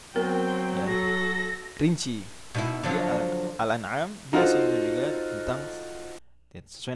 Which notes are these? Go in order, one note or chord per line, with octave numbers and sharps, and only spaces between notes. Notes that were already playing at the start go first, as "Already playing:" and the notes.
F#3 B3 C4 A#4 G5
F#4 A4 A#6
B2 D#4 E4
D3 F3 F#3
D#4 F4 F#4 A4 C5